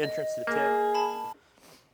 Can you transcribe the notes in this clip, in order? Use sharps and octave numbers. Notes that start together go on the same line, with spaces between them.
D#5
A#3 G#4
A5 B5